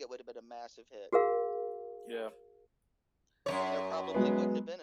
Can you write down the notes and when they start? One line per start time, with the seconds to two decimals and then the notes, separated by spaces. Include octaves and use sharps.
1.13 F#4 G#4 A#4 F5
3.46 F#2 D#3 C#5
4.14 F#3 G#3 B3